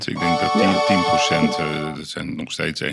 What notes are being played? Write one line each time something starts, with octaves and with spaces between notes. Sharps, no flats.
A4 D5 F#5 C#6